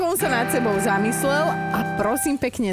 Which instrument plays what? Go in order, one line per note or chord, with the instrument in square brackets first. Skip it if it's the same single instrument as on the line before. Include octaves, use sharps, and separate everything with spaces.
[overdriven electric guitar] E3 G3 [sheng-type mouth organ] G5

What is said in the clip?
on sa nad sebou zamyslel a prosím pekne